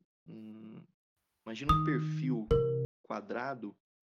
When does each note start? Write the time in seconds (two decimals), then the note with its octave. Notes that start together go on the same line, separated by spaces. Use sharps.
1.69 D#3 D#6
2.51 C3 E3 A#4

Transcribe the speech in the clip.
um, imagina um perfil quadrado